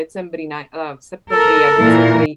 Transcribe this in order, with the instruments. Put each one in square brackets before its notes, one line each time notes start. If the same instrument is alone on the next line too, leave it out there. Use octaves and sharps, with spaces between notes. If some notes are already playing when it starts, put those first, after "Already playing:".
[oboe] A4 [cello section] A#4
[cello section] A#2 E3 A#4